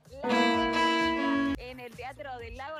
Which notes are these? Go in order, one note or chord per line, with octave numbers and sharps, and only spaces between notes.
B3
A#3 E4
E4
C#4